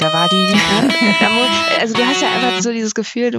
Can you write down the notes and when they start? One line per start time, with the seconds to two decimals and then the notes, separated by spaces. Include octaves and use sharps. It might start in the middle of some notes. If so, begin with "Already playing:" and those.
0.02 D#5
0.54 E3
0.90 E4
1.95 F#3 F#4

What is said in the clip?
Da war die, ne, da muss, also du hast ja einfach so dieses Gefühl, du